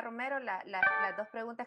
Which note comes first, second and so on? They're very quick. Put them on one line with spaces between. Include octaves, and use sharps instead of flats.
G5 D5 A4